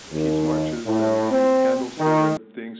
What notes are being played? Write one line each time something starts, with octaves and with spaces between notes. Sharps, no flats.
D#2
A2
C4
D#3